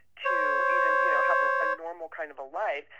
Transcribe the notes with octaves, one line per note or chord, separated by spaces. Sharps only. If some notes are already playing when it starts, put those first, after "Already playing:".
C5 C#5